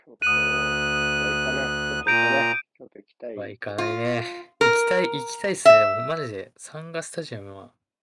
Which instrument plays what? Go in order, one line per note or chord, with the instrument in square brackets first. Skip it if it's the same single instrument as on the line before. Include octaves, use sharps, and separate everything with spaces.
[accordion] D2 F#6 [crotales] D#6 D#7
[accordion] A#2 A#5 [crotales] G6 D7 D#7
[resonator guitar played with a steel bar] F4
A#4
E5